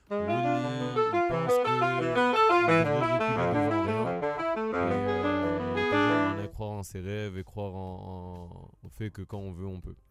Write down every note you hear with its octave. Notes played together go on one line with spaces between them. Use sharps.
G#3
F4
D4
D3
B3
A4
F4
E3
B3
A4
F4
E3
B3
A4
F4
E3
D3
E4
A3
F2
D3
E4
A3
F2
D3
E4
A3
F2
B3
G#4
D4
E3
B3
G#4
D4
E3